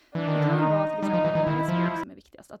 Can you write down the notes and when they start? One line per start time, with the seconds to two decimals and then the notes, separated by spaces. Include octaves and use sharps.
0.15 E3 D4
0.27 D#3
0.40 D3
0.52 D#3
0.59 D#4
1.02 G3 D#4
1.13 F3
1.25 E3
1.35 E3
1.47 D#3 E4
1.68 F3